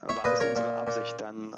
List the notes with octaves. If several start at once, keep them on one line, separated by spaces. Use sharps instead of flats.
C#5 E5
A#2 B4 D#5
A#4 C#5
A#2
A#2